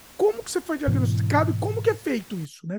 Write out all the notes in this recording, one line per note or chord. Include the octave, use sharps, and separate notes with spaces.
G#2 B2 E3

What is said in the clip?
como que você foi diagnosticado e como que é feito isso, né?